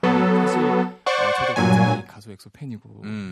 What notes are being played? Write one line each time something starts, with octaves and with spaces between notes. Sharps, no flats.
F#3 B3 A4
C5 D5 F#5 C#6
G2 A#2 F#3 G#5